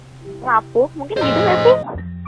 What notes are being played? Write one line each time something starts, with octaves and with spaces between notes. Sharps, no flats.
F2 A2 C5 D#5 A#5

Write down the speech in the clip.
rapuh mungkin gitu gak sih?